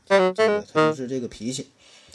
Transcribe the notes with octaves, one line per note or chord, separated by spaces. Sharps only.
G3
F#3
A3
G#3
D#3